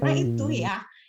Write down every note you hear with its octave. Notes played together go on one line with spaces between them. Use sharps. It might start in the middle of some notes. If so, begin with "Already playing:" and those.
C#3
A#2
G#2
A#2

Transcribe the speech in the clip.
Nah itu ya,